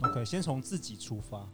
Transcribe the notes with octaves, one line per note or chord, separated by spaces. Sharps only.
E6